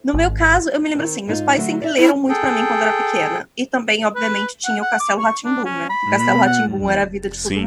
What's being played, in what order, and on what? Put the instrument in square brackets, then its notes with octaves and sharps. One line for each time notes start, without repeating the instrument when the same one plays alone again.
[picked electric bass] G#1
[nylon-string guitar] D#3 C4
G#2 D#4 F4
D3 F#3 A3
D5 E5
[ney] E4 [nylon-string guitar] A4
[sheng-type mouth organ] G#4 A4 G5
[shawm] B4
F#5
F#5
D6
C#6
D4
C#4
B5
B5
F#5